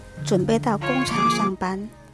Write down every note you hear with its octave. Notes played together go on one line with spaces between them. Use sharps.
D3 F3
F4 C#5
F3 A#3 G#4 D6